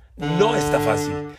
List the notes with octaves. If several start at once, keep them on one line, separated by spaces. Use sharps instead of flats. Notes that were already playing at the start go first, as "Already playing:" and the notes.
D3